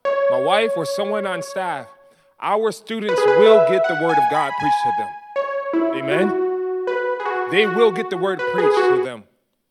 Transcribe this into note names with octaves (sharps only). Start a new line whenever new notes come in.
C#5
B4
G#4
B4
E5
F#5
G#5
B5
G#5
C#5
E4
F#4
B4
G#4
F#4
F#4
B4
G#4
F#4